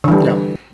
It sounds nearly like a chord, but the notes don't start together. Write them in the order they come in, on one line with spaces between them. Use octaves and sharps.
D3 E3 G3